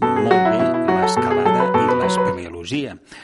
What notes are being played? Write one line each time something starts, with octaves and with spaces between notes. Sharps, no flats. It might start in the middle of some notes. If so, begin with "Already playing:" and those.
B2 A4
G#4
F#3 F#4
E4
B2 E4
E4
F#3 F#4
A4
B2 A4
G#4
F#3 A4
B4
B2 A4
B4
F#3 B4
B4